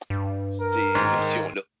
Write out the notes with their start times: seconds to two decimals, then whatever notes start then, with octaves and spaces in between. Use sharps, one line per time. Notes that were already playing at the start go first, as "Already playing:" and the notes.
0.10 G2
0.60 A#4
0.95 G#2 D#3